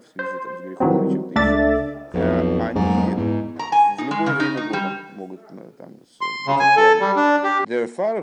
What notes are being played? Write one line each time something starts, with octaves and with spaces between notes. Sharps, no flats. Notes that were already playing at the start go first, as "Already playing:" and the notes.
C5
D#3 E3 F#3 G3 C4
C#2 A3 D4 D5 E5 A6
B1 F2
F2 G#2 F#3 B3
E2 G#2 G#3
A#5
G#5
D#4
G#3
C#3
D#4
D#4
G3
C6
C#3
G#5
A4
G3
D4
G4